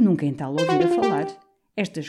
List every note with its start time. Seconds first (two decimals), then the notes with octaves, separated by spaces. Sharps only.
0.58 C5
0.69 F#4
0.80 F4
0.91 F4
1.02 G4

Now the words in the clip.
nunca em tal ouvira falar. Estas